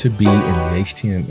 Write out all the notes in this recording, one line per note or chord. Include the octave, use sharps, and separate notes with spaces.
D#4 F#4 G4 B4 C#5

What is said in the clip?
to be in the HTM